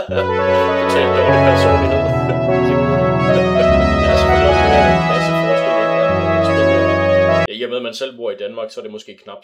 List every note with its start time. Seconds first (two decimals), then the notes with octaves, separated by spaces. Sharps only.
0.08 F#2
0.16 B4
0.28 A4
0.39 C#5
0.48 F#2 B4
0.68 D#5
0.88 F#2 D#5
1.02 D#5
1.09 E5
1.28 C#3 G#5
1.48 G#5
1.68 E2 E5
2.08 B2
2.48 F#3 C#5
2.88 E2
3.19 C#5
3.28 F#3 D#5
3.55 E5
3.69 C#2
3.82 E5
3.98 D#5
4.08 F#3 E5
4.28 F#5
4.48 F#3 G#5
4.69 F#5
4.88 E3 E5
5.09 D#5
5.28 E3 D#5
5.48 C#5
5.68 E3
6.09 F#2
6.49 E3 C#5
6.68 D#5
6.88 E3 D#5
7.08 D#5
7.28 E3 E5